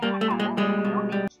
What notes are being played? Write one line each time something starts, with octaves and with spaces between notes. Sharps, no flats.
G3 A#3
A3
A#2
G#3
G3 G#3
B2
G3